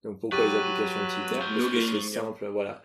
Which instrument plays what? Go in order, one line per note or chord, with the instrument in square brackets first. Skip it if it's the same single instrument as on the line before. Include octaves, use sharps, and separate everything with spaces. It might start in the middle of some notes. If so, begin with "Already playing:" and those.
[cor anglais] F#3 [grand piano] G4 [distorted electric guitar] B4 [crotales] C#6 A6 D#7
[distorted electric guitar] A#4 C5